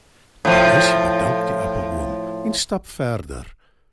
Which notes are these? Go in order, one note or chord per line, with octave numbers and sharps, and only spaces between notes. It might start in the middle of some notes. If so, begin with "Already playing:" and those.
A2 F3